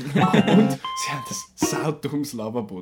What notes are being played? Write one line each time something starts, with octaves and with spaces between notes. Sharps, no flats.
F#5 A5 C#6 E6
C#3 C4 F5 G5
C6
D#4 F4 F#4 A#4 D#5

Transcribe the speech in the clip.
und sie haben ein saudummes Lavabo.